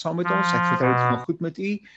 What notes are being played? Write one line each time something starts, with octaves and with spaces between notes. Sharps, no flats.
F3
B2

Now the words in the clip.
saam met ons. Ek vertrou dit gaan goed met u.